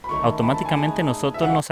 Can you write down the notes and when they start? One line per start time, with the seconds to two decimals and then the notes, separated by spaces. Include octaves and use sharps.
0.04 B5
0.09 D#3 A3 C#4 C#6
0.43 B5
0.54 A5
0.65 G#5
0.76 A3 D#4 G#4 B4
1.34 E5
1.43 C#3 E3 G#3 F#5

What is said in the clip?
Automáticamente nosotros nos